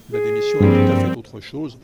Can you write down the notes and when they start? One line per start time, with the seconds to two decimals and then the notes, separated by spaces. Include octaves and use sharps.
0.13 G#4
0.61 G2 F3 G3 A#3 C4